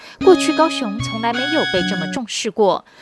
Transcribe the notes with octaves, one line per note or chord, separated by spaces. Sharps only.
C#4 D#5 G#5
B2 C#6
F#5 G#6
F#3 D4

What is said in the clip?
过去高雄从来没有被这么重视过，